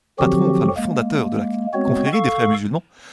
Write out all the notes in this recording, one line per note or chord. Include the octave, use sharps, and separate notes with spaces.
D3 F3 F#3 C4 F#4 G4
G#3 A#3
G#3 B3 C4 F#4 C#5
A4 F5 C#6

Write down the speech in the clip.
patron, enfin le fondateur de la confrérie des frères musulmans,